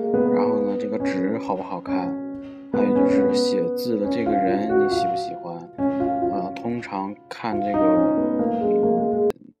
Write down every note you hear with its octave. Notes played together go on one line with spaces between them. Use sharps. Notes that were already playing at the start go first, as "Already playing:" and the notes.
Already playing: G#3 A#3
B3
C#4
C#4
B3
C#4
C#4
B3
C#4
F4
F4
F#4
F4
C#4
F4
F4
F4
D#4
C#4
B3
A#3
G#3
A#3
G#3
G#3